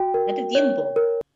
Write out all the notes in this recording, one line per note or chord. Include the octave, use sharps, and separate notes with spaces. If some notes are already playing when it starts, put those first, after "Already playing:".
Already playing: F#4 G5
A#4
C#5
A#4